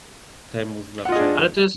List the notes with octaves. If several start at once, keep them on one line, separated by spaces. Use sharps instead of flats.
D4 F4 G#4 D#5 F#5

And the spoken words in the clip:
temu znaczenie. Ale to jest.